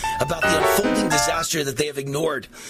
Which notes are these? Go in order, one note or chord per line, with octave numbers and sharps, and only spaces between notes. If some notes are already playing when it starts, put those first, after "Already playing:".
A5
F#2 G4 D#5 F#6 E7
F#4 G4 A4 A#4 C#5 E5
B3 C4 D#4
D5 F5 A5 G#6
E6